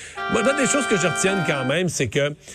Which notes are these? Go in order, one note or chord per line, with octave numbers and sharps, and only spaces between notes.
A2 G4 F5 G5
C4 D#4 F5 G5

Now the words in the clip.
Moi, dans des choses que je retienne quand même, c'est que euh,